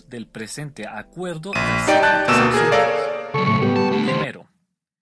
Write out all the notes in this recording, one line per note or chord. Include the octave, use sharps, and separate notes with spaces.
A#1 D#7
D#4 G4 D5 G5
A5 F#6 G6 A6
D2 B2 A#3 E6 E7
G#4 A#4
A4 A#4 C#5 D5 F5
C#2 F#3 A4 C#6
A2 C#6
G3 B3 G4
A5
A3 D4
E3 G4 C5